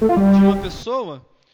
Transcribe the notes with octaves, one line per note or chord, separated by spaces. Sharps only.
A3
F4
G3